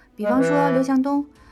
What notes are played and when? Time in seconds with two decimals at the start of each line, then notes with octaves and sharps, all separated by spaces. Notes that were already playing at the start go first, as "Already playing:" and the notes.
0.23 G#3
0.30 E2
0.37 E3